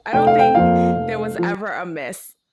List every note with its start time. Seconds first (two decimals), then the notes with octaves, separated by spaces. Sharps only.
0.13 F1 G5
0.27 F5
0.39 G5
0.55 F2 F3 A#3 F5
0.96 F1
1.38 F3